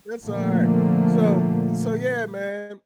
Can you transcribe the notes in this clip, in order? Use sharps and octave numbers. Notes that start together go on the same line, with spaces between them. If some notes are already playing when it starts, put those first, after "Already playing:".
A#2 D3 F3 A3 A#3